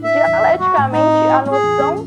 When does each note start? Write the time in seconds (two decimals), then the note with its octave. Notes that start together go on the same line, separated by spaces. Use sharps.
0.04 E5
0.59 F#4
0.93 D#4
1.51 G#4